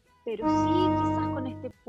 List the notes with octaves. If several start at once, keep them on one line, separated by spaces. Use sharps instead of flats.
G1 D#4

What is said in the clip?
pero sí quizás con este